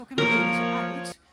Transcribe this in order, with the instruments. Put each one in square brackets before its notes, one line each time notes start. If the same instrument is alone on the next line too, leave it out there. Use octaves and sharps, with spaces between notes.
[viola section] F3 A#3 C#5 [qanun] A#4